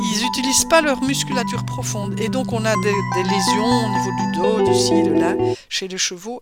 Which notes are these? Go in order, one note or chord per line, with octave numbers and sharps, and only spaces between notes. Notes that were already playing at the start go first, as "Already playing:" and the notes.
Already playing: G3 B5
G3
A5
B3
B3
B3
D3
G3 B5
B2
B2
G3
G3
B2
F#3 C6
B5
B2
G5
F#3
A5
B3 B5
B2 A5
B3 A5
G3 A5
G3 B4
G4
A2 F#4
G3 E4
B3 E4
A2 F#4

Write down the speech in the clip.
ils n'utilisent pas leur musculature profonde. Et donc on a des, lésions au niveau du dos, de ci, de là, chez les chevaux.